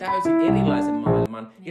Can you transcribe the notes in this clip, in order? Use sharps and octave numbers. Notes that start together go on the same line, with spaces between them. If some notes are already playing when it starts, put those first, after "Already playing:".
B5
E4
C2
D4
A#1